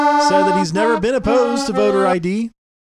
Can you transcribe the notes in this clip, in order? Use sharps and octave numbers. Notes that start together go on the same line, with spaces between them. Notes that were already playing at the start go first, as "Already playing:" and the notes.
Already playing: D4
D#4
C#4
C4